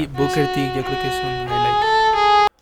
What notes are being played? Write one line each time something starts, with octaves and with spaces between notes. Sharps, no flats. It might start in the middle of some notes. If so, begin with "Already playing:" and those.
F#4
F#4
G#4
A4
G#4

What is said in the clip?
trap, Booker es- T yo creo que es un highlight.